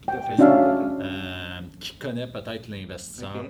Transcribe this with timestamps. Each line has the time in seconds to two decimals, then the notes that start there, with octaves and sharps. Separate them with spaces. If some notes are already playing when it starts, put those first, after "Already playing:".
0.08 G5
0.39 C#4 D4 F#4 E5 F5 A5